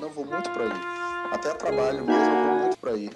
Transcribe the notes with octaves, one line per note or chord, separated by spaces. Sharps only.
F4
C#2 G#4 G#5
A#3 D4 D#4 F#4 E5 F#5 G#5 B5